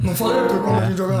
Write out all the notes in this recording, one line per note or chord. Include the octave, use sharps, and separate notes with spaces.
F#3 A#3 C#4 F4 A#4
B2 G#3 C#4 F#4 A4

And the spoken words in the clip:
Não falei, Arthur, quando a gente jogava.